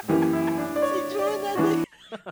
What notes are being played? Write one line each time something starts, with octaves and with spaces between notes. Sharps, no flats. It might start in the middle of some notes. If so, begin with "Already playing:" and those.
F#2 E3 A#3 G4
E4
D4
D5
C#5
D5
E3 B3 D4 F#4